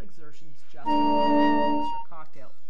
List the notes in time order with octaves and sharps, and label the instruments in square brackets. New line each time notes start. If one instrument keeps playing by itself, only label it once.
[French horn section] G2 A3 D4 [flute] A#5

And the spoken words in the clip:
exertions justify an extra cocktail